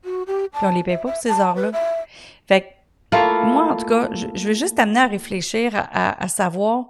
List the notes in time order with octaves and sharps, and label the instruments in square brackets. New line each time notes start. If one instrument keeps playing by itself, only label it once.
[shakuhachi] F#4
G4
A5
E5
E5
A5
B4
E5
[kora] A3 A#3 E4 F4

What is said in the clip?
Puis on les paye pas pour ces heures-là. Fait que moi, en tout cas, je, veux juste amener à réfléchir à, savoir